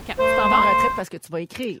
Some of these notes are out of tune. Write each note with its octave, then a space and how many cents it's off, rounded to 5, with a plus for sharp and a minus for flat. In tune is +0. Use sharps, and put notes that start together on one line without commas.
A3 +40 C5 +0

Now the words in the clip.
camp. Tu t'en vas en retraite parce que tu vas écrire.